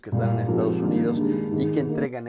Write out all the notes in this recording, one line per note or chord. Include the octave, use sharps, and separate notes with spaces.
A#2 G3 A#3
G#2 F3 C4 F4 A#4
G2 D#3 G3 A#3
G2 D#3 G#3
G#2 D#3 G#3
D#3 A#3 D#4 A#4